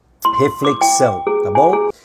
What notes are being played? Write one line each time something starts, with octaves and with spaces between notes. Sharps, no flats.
C6
D6
G5
G#4
G#5
G#4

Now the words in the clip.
reflexão, tá bom?